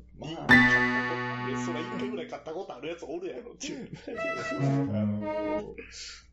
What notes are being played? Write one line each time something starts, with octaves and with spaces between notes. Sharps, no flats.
B2 A6 B6
E5
C#3
G#2
D#4